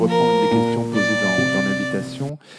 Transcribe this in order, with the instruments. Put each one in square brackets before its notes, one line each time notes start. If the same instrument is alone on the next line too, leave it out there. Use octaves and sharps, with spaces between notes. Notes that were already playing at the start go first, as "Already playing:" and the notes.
Already playing: [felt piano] F3 A#3
[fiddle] A#4
[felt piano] A#2
[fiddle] D5
[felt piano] C3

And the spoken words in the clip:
reprendre une des questions posées dans, l'invitation,